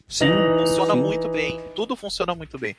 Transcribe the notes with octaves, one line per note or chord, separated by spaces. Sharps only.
E3 D#4 A#6 F7 F#7